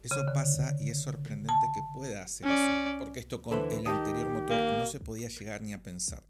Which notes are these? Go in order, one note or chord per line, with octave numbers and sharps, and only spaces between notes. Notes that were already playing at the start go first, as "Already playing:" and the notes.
C#3
D3
A5
C#4 D5
D3 E3 E4 A4 B4 C5
D#3 D#4 G4 A5 D#6
A#3